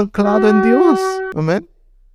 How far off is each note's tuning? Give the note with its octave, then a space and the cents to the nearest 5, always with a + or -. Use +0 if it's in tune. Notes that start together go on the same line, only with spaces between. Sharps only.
F#4 +45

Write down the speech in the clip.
anclado en Dios. Amén.